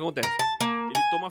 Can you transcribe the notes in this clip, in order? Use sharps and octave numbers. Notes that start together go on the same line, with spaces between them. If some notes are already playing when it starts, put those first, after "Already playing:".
A#4
A5
A#3
G#5